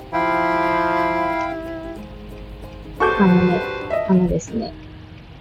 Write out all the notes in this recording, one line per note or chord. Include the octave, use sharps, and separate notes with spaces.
F3 E4 F5 G5 B5
G3 F#4 A4 B4 C5 C#6 D6 G6
D#5 E5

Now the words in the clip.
あのね、あのですね、